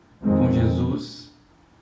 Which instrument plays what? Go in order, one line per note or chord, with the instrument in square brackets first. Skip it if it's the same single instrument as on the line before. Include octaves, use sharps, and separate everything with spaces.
[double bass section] F2 D#3 G#3 C4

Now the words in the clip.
com Jesus